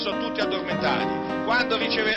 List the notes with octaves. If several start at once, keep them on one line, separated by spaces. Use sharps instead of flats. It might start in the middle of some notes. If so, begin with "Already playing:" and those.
Already playing: A1 A#3 D4 D#4
C4 D#4
D4 F#4
A1 G2 D#3 D#4
F#4
C4 D#4
D#4 G4
C4 D#4
C4
A#3 D4
F#4